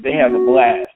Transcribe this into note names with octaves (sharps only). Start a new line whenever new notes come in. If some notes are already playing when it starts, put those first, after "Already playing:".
C#4
B3
F#4